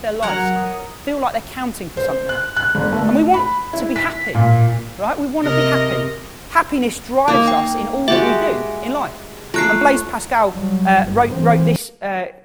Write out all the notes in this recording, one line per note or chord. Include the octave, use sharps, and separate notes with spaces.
F#3 A#4 C#5 F#5
D#6
C5
F#6
F#6
G1
A3
B5
E4
B6
A#2
C3 A#4 D#5
A#3 D#4
G5
G#3 F#4 G4 E5
A3 F4 D6 F#6 C7
F#3 G3
G1
E3 C4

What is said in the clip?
their lives feel like they're counting for something. And we want to be happy, right? We want to be happy. Happiness drives us in all that we do in life. And Blaise Pascal uh, wrote, wrote this uh,